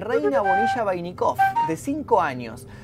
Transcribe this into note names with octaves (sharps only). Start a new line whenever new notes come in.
A#4
G#4
C#5
G5
G5
A#5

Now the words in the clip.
Reina Bonilla Vainikov, de 5 años,